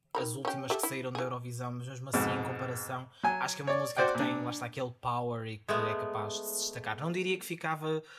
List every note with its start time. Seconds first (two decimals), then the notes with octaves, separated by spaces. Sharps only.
0.15 D#3 A#4 B5
0.45 C#4 G4
0.70 G4 A4 E5
0.83 E4
1.15 E3 G#4
2.13 F2 G#2 B2
3.23 F#3 G#5
3.67 C#5 D5
3.97 F#4 C5 D5 F#5 G5
4.15 A#2 D4
5.68 G#3 A3 B3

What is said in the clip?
as últimas que saíram da Eurovisão, mas mesmo assim, em comparação, acho que é uma música que tem, lá está, aquele power e que é capaz de se destacar. Não diria que ficava